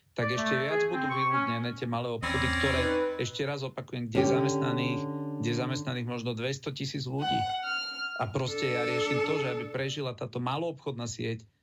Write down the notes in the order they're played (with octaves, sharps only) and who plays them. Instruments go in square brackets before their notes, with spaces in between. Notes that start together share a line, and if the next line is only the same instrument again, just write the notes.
[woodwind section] D5
A3
G#4
C4
C#6
C#4
[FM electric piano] E2 B5 E6 [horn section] C4 C#4 D5 [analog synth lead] A#6
[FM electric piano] D#4 [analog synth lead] B4
[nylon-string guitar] D3 C#4 G4
[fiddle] F#5
F6
[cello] D4 A4